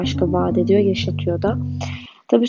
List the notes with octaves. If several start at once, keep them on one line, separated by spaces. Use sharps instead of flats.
F2 C#3 C4
C#4
D4
C4
G#2 A#3
G2 D3
F#2 C#3 B3